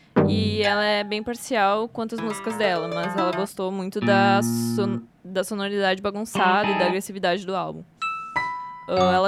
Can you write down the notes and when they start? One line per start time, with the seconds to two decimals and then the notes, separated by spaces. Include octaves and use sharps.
0.16 G2 D#3 G3 G#3 B3
0.64 G#5 A6
2.18 E3
2.30 G3
2.50 A#2
2.63 A3
2.75 D5
2.91 D5
3.03 F3
3.18 E4
3.32 F3
4.02 A#2
6.35 G3 F#4 C6
6.64 G3 D#4 E4 G#4 A4
8.02 E6 E7
8.36 B5 B6
8.97 F#2 F#5 D6